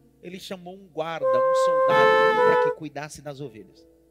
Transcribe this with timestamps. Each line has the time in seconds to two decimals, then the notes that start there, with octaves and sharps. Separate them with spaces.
1.21 C5
1.92 A4
2.36 B4